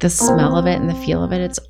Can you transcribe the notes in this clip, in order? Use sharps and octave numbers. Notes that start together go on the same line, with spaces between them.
A#3
C4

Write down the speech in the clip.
the smell of it and the feel of it. It's